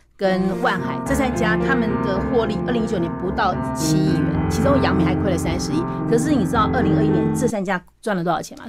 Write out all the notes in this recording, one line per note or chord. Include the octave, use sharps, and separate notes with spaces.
F3
A#3
C3
D2
F3
A#3
C3
D2
F3
A#3
C3
D2
C3
D#3
F2
F1
C3
D#3
F2
F1
C3
D#3
F2
F1
D#3
A3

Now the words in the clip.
跟万海这三家，他们的获利，二零一九年不到七亿元，其中阳明还亏了三十亿。可是你知道，二零二一年这三家赚了多少钱吗？